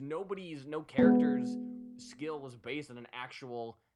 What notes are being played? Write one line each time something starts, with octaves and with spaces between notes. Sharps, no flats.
G#3 B3